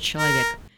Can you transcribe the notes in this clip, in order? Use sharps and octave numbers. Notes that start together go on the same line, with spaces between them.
A#4